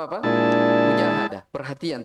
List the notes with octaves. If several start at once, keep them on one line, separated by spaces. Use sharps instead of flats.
A#2 G#3 D4 E4 A5